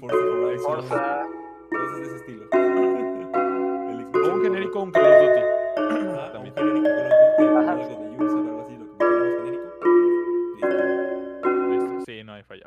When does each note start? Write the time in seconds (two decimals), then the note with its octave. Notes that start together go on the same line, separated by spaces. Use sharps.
0.09 F#4 A4 C#5
0.91 E4 G#4 B4 G#5
1.72 E4 G#4 B4
2.52 C#4 F#4 B4 E5
3.34 C#4 F#4 B4 F5
4.14 F#4 A4 C5
4.95 F#4 A4 C5 E5
5.04 D#5
5.12 E5
5.77 D#4 G#4 C5 C#5
6.57 D#4 G#4 C5 C#5
6.85 D5
7.11 D#5
7.38 D#4 G#4 C#5
8.19 D#4 G#4 C#5
9.00 F4 G#4 B4 D5
9.82 F4 G#4 B4
10.62 C#4 F#4 B4 D5
10.71 C#5
10.79 D5
11.43 C#4 F#4 B4